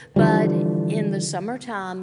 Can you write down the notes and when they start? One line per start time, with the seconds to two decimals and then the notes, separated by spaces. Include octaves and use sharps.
0.16 D3 E3 F3 G3